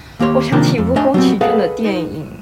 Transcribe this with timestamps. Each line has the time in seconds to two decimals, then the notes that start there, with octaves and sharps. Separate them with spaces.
0.19 D#2 A#3 G4 C#5 C6
0.52 C3 D#3 F3 A#3 D4
0.78 F2
0.96 A3 D4 C#5 D#5 G#5
1.14 F#3 G3 B3 C4
1.41 G#4 A4 B4 D#5 F5 F#5